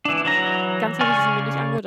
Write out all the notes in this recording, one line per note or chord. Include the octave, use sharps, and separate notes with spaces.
E3 D4
E3 F#3 A#5
C#3 D5 G#5 C#6 F6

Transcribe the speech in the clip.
ganz habe ich sie mir nicht angehört,